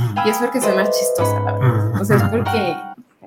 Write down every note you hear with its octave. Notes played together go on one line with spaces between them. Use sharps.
F5 G5 G#5 B5 D#6 E6
G4 A4 B4 C5 D#5 E5
G#2 B3 C#4 B5 C#7
G2 F5
F#5 G5 A#5 C#6 F6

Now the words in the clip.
Y es porque soy más chistosa, la verdad. O sea, es porque